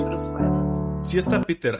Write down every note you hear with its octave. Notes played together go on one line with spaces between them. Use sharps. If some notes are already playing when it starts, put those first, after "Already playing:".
Already playing: D2 D3 B3 E4 A4
D2 D3 F#3
B2 F#3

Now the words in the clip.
otros Spider-Man? Sí está Peter.